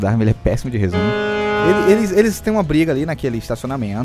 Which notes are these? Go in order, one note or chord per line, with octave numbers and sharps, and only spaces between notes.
C3 G3 G#3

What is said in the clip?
Darwin ele é péssimo de resumo? Ele- eles, eles têm uma briga ali naquele estacionamento.